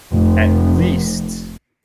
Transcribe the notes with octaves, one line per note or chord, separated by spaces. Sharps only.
F1